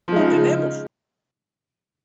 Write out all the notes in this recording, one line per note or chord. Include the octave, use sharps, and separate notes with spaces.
C#3 F3 G#3 D#4